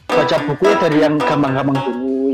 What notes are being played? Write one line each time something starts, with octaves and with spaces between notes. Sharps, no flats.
G3 B3 E4
D3
G3 B3 E4
D3
G3 B3 E4
B2
F#3 C#4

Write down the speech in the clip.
baca buku ya dari yang gampang-gampang dulu,